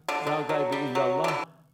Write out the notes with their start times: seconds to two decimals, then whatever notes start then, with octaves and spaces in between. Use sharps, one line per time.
0.08 D3
0.27 D3
0.49 F#3
0.72 G3
0.95 F#3
1.24 D3
1.28 E3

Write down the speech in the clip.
la gaybe illallah